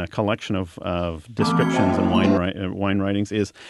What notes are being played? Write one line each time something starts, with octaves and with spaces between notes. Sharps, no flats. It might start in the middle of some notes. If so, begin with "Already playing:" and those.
E3 A3 B3 C4 A5 D6
A3 F#4 G#6 C#7 G7
C5 D#5 E5 G5 A5
A#3 C#4 E4
A3 A#3 C6
G3 D4 G4 B4 C5 E5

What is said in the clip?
a collection of, of descriptions and wine uh, wine writings, is